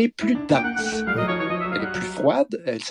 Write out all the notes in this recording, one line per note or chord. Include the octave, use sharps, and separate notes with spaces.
E4
D4
A#3
G5
A#3 F#5
F#5
A3
F#5
A3
G3 F5
F#3 D#5
F3 C#5
E3 C#5
F3 D#5
E5
F#3
F5
G3
F#5
F#3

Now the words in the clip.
est plus dense. Elle est plus froide,